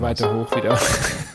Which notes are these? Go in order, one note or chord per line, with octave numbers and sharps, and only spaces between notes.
G#4
C5
D5
C#5